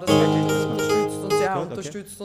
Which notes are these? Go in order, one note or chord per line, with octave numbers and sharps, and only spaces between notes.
G#2 D#3 G#3 C#5
A#4
A#4
G#4
G#4